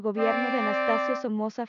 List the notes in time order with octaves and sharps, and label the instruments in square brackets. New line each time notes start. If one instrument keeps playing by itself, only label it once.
[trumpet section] C4 D5